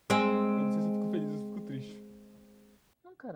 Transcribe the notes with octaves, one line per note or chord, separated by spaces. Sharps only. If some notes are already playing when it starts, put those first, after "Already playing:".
G#3 C4